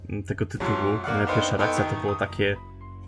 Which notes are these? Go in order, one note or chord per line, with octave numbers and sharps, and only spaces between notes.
G#2 C3 F3 F#3
A#3 D5 F5 F#5
B3 D4 D#4 C5 F5 G5
A3 B3 D#4 A4 C5 G5
D#3 A3
D#6